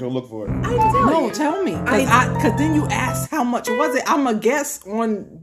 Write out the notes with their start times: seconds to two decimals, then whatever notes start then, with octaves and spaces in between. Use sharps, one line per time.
0.47 E1 B1 C3
0.78 A5
0.93 C#6
1.30 G#4
1.49 E5
1.74 F1
1.92 C4
2.07 C2
2.35 A#5
2.57 A5
2.87 C3
3.07 E5
3.67 B4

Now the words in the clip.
Go look for it. I ain't gonna tell No, you. No, tell me, because I- I because then you asked how much was it. I'm a guess on